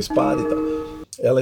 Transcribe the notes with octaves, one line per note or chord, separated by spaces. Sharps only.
D#4
G#4
A#4
D#4
A#4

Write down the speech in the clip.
espada e tal. Ela